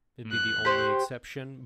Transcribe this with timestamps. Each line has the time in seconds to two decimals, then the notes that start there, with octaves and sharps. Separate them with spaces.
0.32 F#6
0.65 G4 C5 C#6